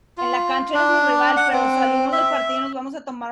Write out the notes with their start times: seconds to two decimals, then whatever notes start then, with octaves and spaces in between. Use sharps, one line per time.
0.17 F4
0.74 D4
1.37 F#5
1.52 C4
2.12 E5